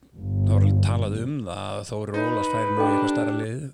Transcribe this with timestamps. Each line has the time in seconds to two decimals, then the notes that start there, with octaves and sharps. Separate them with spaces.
0.15 G1
2.14 D#4 B4
2.77 D4 G4 A4 D#5 G5